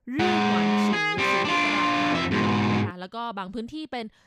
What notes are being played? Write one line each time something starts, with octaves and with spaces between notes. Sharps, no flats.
G#3 F#5
G#4
G3 C4
D4 F4
F2 E5
G#2 B2